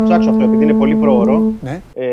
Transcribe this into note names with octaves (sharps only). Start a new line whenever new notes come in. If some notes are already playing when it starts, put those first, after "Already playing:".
Already playing: A3
G3
A3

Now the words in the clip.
ψάξω αυτό επειδή είναι πολύ πρόωρο. Ναι. Ε,